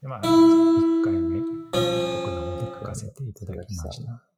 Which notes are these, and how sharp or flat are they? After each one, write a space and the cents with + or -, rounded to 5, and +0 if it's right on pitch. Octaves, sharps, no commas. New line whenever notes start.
E4 +0 E5 +30
F3 +0 C#4 -35